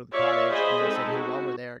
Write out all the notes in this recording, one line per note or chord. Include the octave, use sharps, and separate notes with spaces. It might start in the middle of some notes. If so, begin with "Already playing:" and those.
F4 C#5 D5 E5 F5
G#4 C5 D#5 G#5 B5
G#3 C4 D#4 A4
F#4